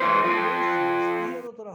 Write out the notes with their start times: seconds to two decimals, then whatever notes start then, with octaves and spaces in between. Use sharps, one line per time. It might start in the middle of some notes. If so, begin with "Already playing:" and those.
0.01 E3 C5
0.24 F3 C4